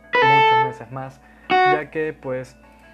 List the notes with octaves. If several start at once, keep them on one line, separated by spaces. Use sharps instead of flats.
B4
A4
F#4